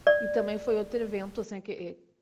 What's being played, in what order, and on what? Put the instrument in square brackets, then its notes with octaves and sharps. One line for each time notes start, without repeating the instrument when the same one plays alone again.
[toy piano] D5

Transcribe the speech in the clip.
e também foi outro evento, assim, que